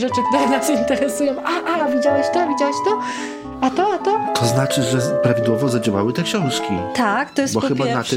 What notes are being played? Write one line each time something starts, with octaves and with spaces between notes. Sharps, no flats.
C4 B5
A5
F5
G#4 G#5
E5
C4 D5
G#4
C4
E4 G#4
C4 D5
D5
E4 G#4 E5
G#5
B3 A5
B5
D4 G#4 C6
B5
B3
D4 G#4
C4
G#4
C4 A5
G#5
G#4 E5
D5
C4 E5
C5
F4 G#4 C5
D5
C4 D5
F4 G#4
A3
E4 A4
A3
F5
E4 A4
G#5
C4 C5